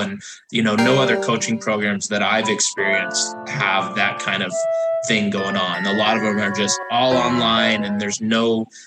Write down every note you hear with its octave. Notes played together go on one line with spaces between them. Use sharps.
G3 A#4 G5 C7
B5
F3 A3 D4
F#6
C6 D6
E5
A4 A6
A5 F6 A#6 B6
F#4 C#5 B5 G#6
E2 F4 C#5 E5 G#5 B5 C6
B4 D#5